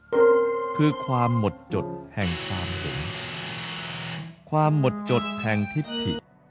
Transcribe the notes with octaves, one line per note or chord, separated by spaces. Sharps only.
C4 C#4 A#4 C6
C#3 F3
E3 F#3
G#3
E5 E6
G5
A#3 D#5 F#6